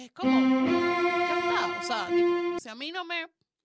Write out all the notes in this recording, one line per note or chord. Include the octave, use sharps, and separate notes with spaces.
C4
F4
F4